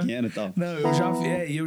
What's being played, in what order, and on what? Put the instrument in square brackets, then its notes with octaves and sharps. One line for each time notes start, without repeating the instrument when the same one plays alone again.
[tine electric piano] E3 B3 E4 A#5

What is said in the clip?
pequena e tal. Não, eu já, é, eu